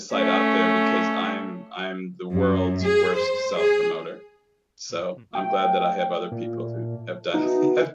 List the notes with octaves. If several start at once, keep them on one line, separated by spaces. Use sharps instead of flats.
A3 C#4
F#2
G#4
C5
G#4
A3 A4 G5
A#2
B2 E3 D#4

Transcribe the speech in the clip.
site out there because I'm I'm the world's worst self promoter. So mm-hmm. I'm glad that I have other people who have done have